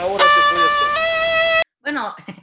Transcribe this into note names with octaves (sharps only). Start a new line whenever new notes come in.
D5
D5
E5